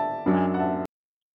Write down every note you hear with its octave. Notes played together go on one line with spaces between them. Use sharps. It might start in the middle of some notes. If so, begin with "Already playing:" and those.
Already playing: D5 E5 A5
F#2 F#3 D4
F#5
E5 A5